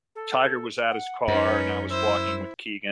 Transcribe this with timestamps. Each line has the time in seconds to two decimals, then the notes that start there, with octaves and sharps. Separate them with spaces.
0.15 A4
0.91 F#5
1.28 F#2 C#4 D#4 B4
1.90 E4 C5 E6